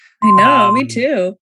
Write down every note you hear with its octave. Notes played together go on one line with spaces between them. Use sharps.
C6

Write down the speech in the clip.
I know, um, me too.